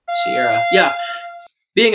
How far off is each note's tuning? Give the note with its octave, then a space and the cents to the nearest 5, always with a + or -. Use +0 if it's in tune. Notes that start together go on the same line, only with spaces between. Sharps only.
F5 -15